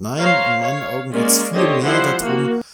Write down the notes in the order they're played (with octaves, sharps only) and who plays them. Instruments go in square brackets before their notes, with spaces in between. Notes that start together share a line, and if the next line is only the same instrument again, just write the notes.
[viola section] C5 C#5 F5 A#5
C#5 F5
G#3 A#3 C#4 A#4 D5 C6
D3 G4 C5 C#5 D#5
F3 G3 E4 C5 F#5 C6
A#3 F#4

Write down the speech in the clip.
Nein, in meinen Augen geht es viel mehr darum,